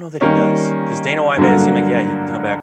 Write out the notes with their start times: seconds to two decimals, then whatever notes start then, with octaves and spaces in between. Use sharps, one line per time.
0.21 D#3 G3 A#3 C#4
1.37 G2 D3 F#3 A#3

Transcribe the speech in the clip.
know that he does because Dana White made it seem like yeah he can come back